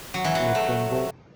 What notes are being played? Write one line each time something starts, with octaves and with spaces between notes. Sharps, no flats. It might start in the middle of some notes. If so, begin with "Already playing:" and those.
F#3
E3
F#3
A3